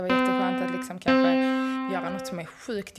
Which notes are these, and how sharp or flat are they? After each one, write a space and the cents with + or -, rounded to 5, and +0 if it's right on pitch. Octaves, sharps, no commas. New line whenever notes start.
C4 -40
C4 +0